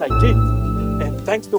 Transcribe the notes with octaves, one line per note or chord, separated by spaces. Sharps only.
A#1 A2 E6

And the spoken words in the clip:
I did. And thanks to